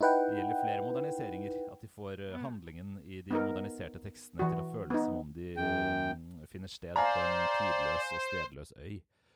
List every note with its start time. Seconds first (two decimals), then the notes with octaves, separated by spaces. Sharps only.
0.01 D#4 E4 B4 F#5 G5
3.31 B3 D#4 A#4
4.39 E3 F#4
4.90 B3 D#4
5.57 F#2 G5
6.96 C5 D5 F5 G#5 A#5